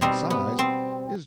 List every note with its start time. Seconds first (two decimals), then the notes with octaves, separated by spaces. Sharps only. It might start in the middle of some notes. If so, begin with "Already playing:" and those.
0.01 B2 G3 C4
0.30 B3
0.59 C4